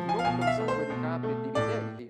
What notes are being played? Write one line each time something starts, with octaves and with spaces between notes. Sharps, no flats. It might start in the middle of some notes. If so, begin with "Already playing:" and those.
Already playing: F3
G#5
F5
B2 G#5
F5
E5
A3
C5
B2
A3
A2 D5